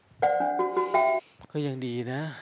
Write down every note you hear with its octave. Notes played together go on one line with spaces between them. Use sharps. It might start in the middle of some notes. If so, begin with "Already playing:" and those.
C5 D5 F#5
D4
F#4
F#4
F#4 E5 G5